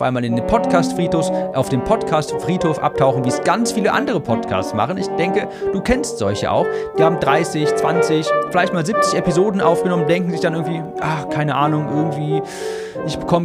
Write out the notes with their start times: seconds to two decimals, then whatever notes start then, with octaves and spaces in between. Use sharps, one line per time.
0.27 D2 D3 F#3
0.60 C4
0.94 D#2 D3 F#3
1.27 D#4
1.60 D2 C3 G3
1.94 A4
2.27 G2 F#3 A#4
2.60 C5
2.94 G2 D3 F#3 A#4
3.27 D4
3.60 F#2 F#3 A#3
3.93 A3
4.27 F#2 F#3 A#3
4.60 D4
4.94 D#2 D3 G3
5.27 D#4
5.60 D#2 D3 G3 G4
5.94 A#4
6.27 G2 D3 G3 C5
6.60 A4
6.93 D2 D3 F#3 G4
7.27 G4
7.60 G2 D3 F#3 A4
7.94 A#4
8.26 D2 C3 D#3 D5
8.60 C5
8.93 G2 D#3 F#3 D5
9.27 C5
9.61 F#2 F#3 A#4
9.94 A4
10.27 F#2 D#3 G3 G4
10.60 F#4
10.94 F#2 F#3 F#4
11.27 D#4
11.60 A2 G3 D#4
11.93 F#4
12.27 G2 F#3 G4
12.60 A4
12.94 D2 C3 D#3 F#3 C5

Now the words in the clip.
einmal in den Podcast-Friedhof, auf dem Podcast-Friedhof abtauchen, wie es ganz viele andere Podcasts machen. Ich denke, du kennst solche auch. Die haben 30, 20, vielleicht mal 70 Episoden aufgenommen, denken sich dann irgendwie, ach, keine Ahnung, irgendwie, ich bekomme